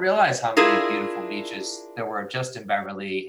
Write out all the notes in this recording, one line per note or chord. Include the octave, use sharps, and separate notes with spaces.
D4 E4 F4 G#4 A#4